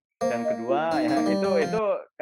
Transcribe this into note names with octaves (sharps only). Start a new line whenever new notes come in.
A#3 C5
D#5
F4
C4 D#4
C4
A#3
G3
G3
F3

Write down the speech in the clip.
Dan kedua ya itu itu